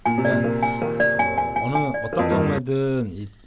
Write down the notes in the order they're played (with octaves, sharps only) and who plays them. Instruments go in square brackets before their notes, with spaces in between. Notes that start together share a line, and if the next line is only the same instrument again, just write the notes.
[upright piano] A#2 [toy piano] G#5
[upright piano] C3
[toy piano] D5
[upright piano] A#2
[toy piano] A#4
G#5
A#4
D5
G#5
G#5
G#5
G#5
D5
A#4
[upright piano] F2
[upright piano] G2 [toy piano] A#4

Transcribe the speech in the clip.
그러니까 아. 어, 어느 어떤 경우에든 이